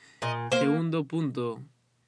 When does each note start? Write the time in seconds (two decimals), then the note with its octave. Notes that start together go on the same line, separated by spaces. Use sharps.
0.22 A#2 D#5
0.52 A#3 C5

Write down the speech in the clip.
Segundo punto,